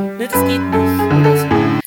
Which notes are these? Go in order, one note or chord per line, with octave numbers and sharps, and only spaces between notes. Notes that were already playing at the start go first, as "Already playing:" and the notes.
Already playing: G3
F#2 B4
F#2 A4
G#4
D3
A4
A2 G#4